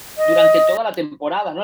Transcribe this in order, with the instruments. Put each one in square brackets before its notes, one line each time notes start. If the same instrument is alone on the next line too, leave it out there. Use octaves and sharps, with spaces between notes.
[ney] D#5